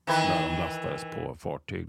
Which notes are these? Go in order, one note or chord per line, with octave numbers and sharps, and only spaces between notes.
D#3 E3 B4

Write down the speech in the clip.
Där de lastades på fartyg